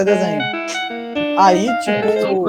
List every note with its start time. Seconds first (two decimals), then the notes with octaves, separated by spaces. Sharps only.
0.07 G#3
0.40 F#5
0.53 E4
0.74 F#5
0.90 A#3
1.15 D4
1.46 D#4
1.68 F5
1.87 G#3
2.02 A4
2.16 C5